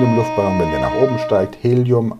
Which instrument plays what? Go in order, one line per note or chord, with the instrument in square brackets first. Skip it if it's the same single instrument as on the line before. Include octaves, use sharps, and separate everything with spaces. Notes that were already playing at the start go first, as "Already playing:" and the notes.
Already playing: [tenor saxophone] D#4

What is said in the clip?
dem Luftballon, wenn der nach oben steigt? Helium,